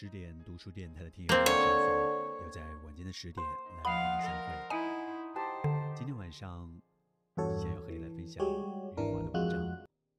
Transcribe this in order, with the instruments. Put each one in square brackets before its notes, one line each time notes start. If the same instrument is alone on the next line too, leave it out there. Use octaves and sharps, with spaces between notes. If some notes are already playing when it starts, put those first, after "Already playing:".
[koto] A#3 C4
[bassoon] D3 [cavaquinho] C#5
[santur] C5
[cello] F3 F5 [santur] D#5 F#5 [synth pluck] B5
[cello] A#4
[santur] D#4 [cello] E4 [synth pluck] G#5
[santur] G4 A5 [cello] C5
[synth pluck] D3
[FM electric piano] E2 G2 F#4 A4 C#5
E3
G3 G#3 F#4 G4 C#5
G#1 E3 D4 A#4
F2 G#3 F4 F#4 F#6